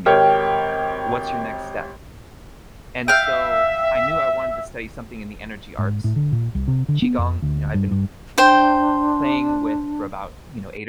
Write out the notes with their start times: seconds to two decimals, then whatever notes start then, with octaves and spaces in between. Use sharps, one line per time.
0.06 G#1 G4 A#4 C#5 G5 F6
3.08 E5 F5 G5
5.79 G#2
6.04 A2
6.16 D3
6.32 A#2
6.55 C2
6.68 C3
6.89 D3
7.02 B3
7.18 F2
7.42 D2
7.74 G2
7.91 G2
8.38 D4 C5 G5 C6